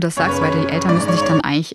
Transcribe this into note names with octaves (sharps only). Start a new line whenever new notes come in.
F#2 C#3 C#5
B4
C#5
G#2 D5
C#5
C#5